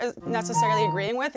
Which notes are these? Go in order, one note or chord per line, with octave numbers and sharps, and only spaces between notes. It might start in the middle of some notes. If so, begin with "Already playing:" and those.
F3
D#3 A#5
B5
A#5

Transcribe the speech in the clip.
is necessarily agreeing with.